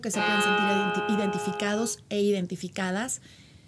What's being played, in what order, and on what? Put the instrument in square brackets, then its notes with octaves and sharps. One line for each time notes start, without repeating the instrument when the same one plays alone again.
[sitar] F3 G#3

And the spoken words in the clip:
que se pueden sentir identificados e identificadas.